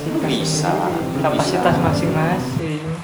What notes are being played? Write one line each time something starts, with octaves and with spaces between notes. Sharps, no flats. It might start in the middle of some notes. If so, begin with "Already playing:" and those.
Already playing: D3
D#4
G3
C4
D3
D#4
G3
C4
C#3
D4
F#3
B3
C#3
D4
F#3
B3
C3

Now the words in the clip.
kita Lu bisa, sendiri, lu kapasitas masing-masing.